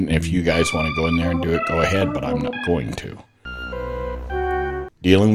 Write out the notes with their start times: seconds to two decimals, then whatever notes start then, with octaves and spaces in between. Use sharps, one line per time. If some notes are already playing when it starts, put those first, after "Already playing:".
0.11 E2
0.52 D6
1.03 D6
1.22 C4
1.55 E5
2.02 D4
2.26 B3
2.53 G#5
3.45 B1 F6
3.72 B4 C5
4.30 C#2 F#4 G5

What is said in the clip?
And if you guys want to go in there and do it, go ahead, but I'm not going to. Dealing